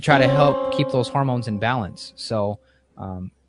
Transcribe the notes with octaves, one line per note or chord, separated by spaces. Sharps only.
C4 C#4